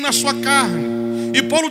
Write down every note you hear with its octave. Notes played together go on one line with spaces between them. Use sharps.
A#2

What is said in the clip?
na sua carne. E Paulo